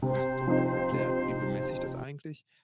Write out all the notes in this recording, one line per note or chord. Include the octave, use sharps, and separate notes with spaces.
C3 C5
F3 C4 D#4
C3